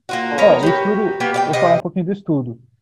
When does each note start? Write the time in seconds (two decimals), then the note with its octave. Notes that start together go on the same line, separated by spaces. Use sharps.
0.09 A#3 F4 F#4
0.38 B3 A#4 C#5 A#5
0.63 F#4 G4
1.20 A#3 B3 G4
1.34 D5 F5 G5
1.53 C3 D#5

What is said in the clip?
Pode. O estudo, vou falar um pouquinho do estudo.